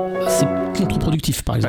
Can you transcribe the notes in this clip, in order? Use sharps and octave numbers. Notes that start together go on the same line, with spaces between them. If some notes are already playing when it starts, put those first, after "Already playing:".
Already playing: F#3 C#5 F#5
F#3 C#5
B4 E5
F#2
F#3
G#2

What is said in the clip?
c'est contre-productif par exemple.